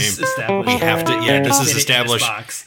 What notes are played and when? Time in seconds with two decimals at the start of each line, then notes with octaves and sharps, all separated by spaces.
0.23 C5
0.49 G3
0.67 B3
0.82 E3
1.06 E4
1.28 C#3
1.50 C#4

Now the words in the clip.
is established. we have to already. We yeah, this is fit it in established box.